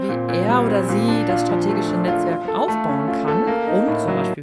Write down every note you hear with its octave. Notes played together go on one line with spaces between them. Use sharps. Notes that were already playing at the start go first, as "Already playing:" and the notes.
Already playing: C4
A#2
A#2
G3
C4
A#2
D4
F4
F3
A3
D4
F4
F4
A4
A3
C#4
F4
A4
A#3
D#4
A2
F#3